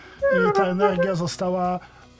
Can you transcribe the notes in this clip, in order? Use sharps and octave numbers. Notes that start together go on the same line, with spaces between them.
C#5
C5
A#4
G#4
G4
G#4
C5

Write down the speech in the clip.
I ta energia została y,